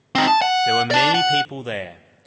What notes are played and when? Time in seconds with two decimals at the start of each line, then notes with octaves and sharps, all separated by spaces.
0.15 C4 D#4
0.28 A5
0.42 F#5
0.91 D5 A5
1.14 F#5